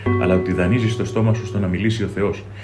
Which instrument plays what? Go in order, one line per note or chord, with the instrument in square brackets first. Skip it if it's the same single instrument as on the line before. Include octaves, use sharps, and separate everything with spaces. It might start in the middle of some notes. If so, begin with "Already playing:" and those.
[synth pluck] G2 B3 [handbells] F#4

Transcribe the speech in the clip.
αλλά ότι δανείζεις το στόμα σου στο να μιλήσει ο Θεός.